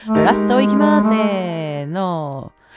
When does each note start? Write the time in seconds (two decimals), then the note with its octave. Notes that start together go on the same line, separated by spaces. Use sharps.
0.05 A3
0.29 G#3
0.54 G#3
0.79 G#3
1.04 A3